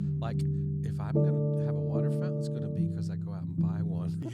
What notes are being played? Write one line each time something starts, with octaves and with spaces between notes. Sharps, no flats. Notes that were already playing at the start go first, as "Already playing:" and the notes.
Already playing: E2 D3 G3
E2 D3 G3
D3 A3 E4 A4 D5
D3 A3 E4 A4 D5
G2 E3 G3
G2 E3 G3